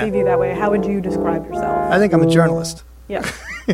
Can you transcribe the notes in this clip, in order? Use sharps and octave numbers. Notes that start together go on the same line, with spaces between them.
C3 G4 B4
G2 D3 E3 G#3 F4
F2 E3 F3 G3 D4
D#2 G#3 F4
E3